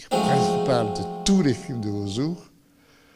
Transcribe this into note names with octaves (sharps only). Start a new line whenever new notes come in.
F3 F#3 G#3 A3 C4 D#4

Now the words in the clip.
principale de tous les films de Ozu,